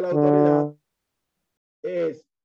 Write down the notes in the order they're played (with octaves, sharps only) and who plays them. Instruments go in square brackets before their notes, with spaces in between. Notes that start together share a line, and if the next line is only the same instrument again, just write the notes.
[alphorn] D3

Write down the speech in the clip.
la autoridad es